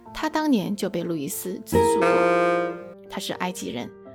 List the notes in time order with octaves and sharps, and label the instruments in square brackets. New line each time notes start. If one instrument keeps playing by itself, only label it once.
[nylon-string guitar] E4 G#4 A#4
[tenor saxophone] F3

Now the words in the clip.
他当年就被路易斯资助过，他是埃及人。